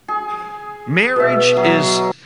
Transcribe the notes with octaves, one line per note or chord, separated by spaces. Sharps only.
G#4
B2 E5
F#3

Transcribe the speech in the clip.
Marriage is,